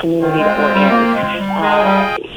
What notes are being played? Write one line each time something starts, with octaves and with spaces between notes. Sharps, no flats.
D#3 C4 F4 C5 G5
G#3
G#3
G3
A#3
G#3
F3
G3
G#3 F4 G#4 D#5 G5
G3